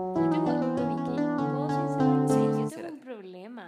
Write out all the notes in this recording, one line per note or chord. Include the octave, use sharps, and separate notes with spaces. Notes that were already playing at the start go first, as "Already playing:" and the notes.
Already playing: F#3
E3 E4
D#4
B3 D4
C4
E3 C#4
C#4
B3
D4
D3 C#4
D3 C#4
D3 C4
A3 C4